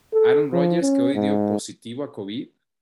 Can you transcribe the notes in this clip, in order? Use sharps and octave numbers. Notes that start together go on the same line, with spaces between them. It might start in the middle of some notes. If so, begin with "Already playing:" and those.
A4
F3
C#4
G#2